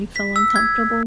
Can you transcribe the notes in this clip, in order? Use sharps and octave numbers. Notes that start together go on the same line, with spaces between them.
B6
E6
G#6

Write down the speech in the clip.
you feel uncomfortable